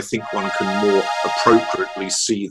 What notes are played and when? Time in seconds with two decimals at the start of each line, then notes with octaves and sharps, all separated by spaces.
0.14 D#5 F5 G#5 A#5